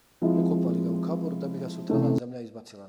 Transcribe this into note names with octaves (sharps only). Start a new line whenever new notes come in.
F3 G#3 C4 E4
C3 E3 A3 C#4